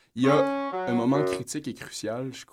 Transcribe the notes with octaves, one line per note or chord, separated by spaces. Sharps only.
C#4
F#3
F#2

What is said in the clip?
Il y a un moment critique et crucial.